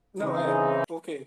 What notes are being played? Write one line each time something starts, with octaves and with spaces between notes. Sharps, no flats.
C#3 E3 C4 D#4
G#4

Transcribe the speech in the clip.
Não, é. Ok,